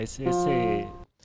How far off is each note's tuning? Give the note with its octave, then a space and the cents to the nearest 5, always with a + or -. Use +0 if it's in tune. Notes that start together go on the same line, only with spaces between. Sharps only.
F3 +20